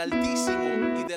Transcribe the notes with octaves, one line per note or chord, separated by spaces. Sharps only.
C#4
B3 E4
F#4
A3
B3 E4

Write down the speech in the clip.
Altísimo y de